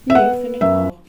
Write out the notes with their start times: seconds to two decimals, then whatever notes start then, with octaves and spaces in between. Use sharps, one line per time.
0.10 E5
0.15 B3 F#5
0.61 F#2 E5